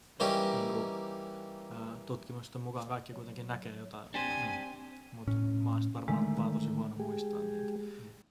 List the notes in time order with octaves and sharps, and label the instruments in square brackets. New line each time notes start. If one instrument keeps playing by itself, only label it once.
[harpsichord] E3 G3 A#3 C#4 D#4 G4
[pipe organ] F#3
[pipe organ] C4 [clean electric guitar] D4 G4 C5 [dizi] G#5
[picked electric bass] A2 C#4
[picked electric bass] D3 D#3 A3 [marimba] G#3
[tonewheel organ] G#3 G4 G#4